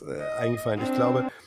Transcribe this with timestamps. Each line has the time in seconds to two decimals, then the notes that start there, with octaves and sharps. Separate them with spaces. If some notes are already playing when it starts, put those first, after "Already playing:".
0.18 D#5
0.77 C4 D4